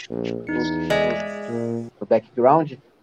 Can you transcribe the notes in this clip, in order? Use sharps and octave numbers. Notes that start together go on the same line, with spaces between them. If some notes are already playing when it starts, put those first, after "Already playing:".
A#1
E2 D#4 C#7
G#3 D5 E5
A#2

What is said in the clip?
no, no, no background